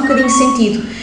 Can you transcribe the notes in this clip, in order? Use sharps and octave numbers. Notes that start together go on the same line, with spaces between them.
A#6
E6
A#6
C#6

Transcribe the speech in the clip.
bocadinho sentido.